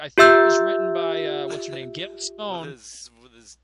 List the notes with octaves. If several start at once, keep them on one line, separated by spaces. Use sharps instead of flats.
F4 G4 E5 E6 G6